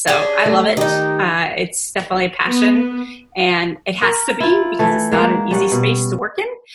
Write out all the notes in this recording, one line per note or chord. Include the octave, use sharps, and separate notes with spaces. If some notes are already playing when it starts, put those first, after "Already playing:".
C#4 D4 G#4
A3
D#3 D#4 G4 D#5
B3
A#4
E4 F4
E3 A3
G#3 A#3 E5 F#5
G3 C#4 F#5
B2